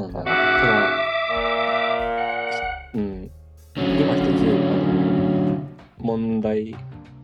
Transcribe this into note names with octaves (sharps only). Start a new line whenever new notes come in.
D#2 C#3 F#4 E5 D6
A#2
F#5
D3 F#3 C#4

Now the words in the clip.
なんだよな。ただしうん。今一つあの問題。